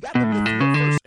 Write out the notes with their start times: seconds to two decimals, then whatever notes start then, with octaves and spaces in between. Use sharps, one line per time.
0.15 B2
0.24 A2
0.32 G#2
0.46 A2
0.60 C#3
0.74 D3